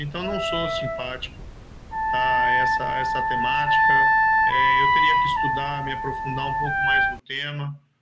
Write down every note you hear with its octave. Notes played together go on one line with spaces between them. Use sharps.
E5
A5
A5
A5
B5
A5
G5